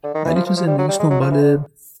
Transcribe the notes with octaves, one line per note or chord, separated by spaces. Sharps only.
D3
D#3
E3
F3
F3
F3
G3
F#3
G3
G#3
F#3
F3
E3
D3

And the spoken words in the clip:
علی تو زندگیش دنبال